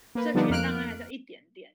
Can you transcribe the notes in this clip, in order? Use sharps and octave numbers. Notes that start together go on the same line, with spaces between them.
A#3 B4
D3 F3 G3 B3 D4 D#4
F2 A#3 F6 F#6 D7